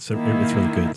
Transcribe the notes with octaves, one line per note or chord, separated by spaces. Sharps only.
D#3 A#3 E4